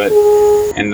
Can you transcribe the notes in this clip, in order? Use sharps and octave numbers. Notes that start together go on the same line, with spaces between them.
G#4